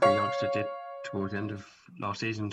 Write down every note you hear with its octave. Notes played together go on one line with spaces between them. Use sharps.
C#5 F5 C#6 C7